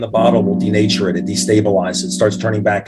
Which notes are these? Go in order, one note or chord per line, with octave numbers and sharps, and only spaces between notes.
F#3 G#3 B3 D4 F4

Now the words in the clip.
the bottle will denature it. It destabilizes it, starts turning back